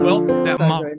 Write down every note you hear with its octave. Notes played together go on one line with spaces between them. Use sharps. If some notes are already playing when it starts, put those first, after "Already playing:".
Already playing: D3 F3 D4 F4 A4
C4